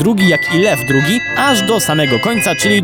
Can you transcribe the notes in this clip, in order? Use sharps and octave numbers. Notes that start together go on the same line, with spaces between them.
B6
E7
G#6
F#7
C7
D#7
B6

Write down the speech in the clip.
II, jak i Lew II, aż do samego końca, czyli